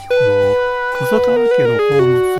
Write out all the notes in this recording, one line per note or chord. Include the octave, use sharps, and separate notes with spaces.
B4
B4
A#4
B4
A#4
G#4
F#4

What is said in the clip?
あの細川家の宝物